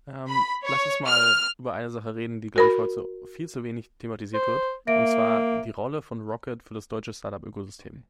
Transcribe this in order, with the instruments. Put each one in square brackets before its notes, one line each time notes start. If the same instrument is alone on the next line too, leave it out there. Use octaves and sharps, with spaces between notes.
[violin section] B5
C#5
F6
[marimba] F#4 A#4 B5
[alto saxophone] C5
[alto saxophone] A#3 [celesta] E5 D7